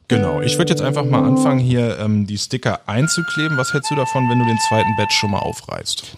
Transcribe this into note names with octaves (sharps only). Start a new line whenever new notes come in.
D3 B3
C4
F6
A5